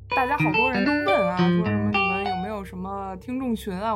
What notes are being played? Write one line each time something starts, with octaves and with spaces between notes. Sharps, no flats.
B4
D#3
A4
G3
D4
D5
F3
G#2
G4
F#5